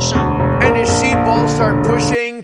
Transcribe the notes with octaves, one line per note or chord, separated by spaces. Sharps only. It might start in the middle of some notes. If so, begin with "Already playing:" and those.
Already playing: E1
D2
E1
A#1 A#4
A#1
A#1
D3
E1
D3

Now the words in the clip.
chant. And his sheep all start pushing